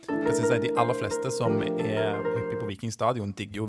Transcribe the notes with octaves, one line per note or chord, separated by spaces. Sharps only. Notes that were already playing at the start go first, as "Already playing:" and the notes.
Already playing: E4
E3 A3 D4 A4
A#4
A#4
C5
A#4
F3 A3 D4 G4 A#4
A4
A#4
C5
A#4
C5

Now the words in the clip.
hva skal jeg si, De aller fleste som er hyppig på Viking stadion, digger jo